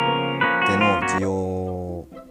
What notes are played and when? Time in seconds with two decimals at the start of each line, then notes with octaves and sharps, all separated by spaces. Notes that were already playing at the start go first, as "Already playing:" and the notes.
Already playing: C#3 F3 A#3 C#4 A#4
0.41 F3 A#3 C#4 B4
0.62 F#4
0.81 F4
1.01 F#3 A#3 C#4 F#4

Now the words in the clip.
での需要